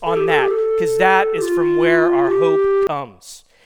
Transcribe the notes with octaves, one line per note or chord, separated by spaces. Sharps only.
A4
G4
A4
G4
A4
G4
F4
G4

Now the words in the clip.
on that, because that is from where our hope comes.